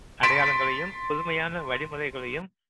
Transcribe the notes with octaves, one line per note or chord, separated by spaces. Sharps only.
C6 A6 B6 D7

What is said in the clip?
அடையாளங்களையும் புதுமையான வழிமுறைகளையும்